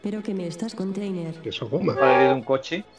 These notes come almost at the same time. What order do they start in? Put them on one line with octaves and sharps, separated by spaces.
G4 C#5 A#4 G#5 G5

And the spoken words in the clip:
Pero que me estás container. Que eso goma. Un palier de un coche